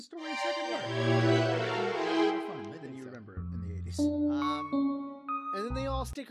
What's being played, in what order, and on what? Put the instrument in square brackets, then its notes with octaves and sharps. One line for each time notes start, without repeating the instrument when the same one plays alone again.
[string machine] D5 G5 A#5 C6 D6
G6
A#2 E4 G4 C#5 G#6
B4 E5 F#5 E6 F#6 G6
F#4 A4 A#4 F5
E4 G#4 G5 C6
[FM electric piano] F2
D4
C#6
C#4
D#6
B1